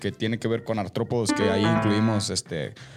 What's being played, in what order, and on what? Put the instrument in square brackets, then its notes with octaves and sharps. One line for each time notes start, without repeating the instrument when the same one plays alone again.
[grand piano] D4
A3
A3
E3
A2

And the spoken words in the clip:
que tiene que ver con artrópodos, que ahí incluimos este,